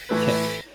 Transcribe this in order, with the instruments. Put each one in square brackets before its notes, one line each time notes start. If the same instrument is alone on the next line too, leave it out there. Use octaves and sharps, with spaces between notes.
[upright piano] A2 E3 A3 E4 B4